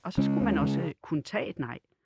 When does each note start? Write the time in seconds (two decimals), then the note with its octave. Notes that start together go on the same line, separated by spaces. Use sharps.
0.18 C#3 G#3 C#4
0.40 D#2
0.61 C#3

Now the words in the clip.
Og så skulle man også øh, kunne tage et nej.